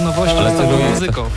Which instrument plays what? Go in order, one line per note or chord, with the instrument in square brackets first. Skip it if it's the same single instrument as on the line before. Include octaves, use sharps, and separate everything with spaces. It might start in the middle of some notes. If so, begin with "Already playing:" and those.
Already playing: [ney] E5
[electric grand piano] E3
E3
C#3
A#2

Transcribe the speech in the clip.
nowością, Tak. Ale z taką ich, muzyką.